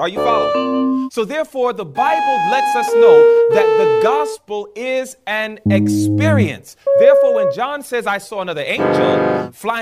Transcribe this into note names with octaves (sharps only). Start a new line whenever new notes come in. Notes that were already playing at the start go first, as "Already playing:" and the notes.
D2 D5
A#2 C4
G#5
A#4
A4
G#2
C#5
G2 B2 D3 F3 G#3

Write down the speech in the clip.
Are you following? So, therefore, the Bible lets us know that the gospel is an experience. Therefore, when John says, I saw another angel fly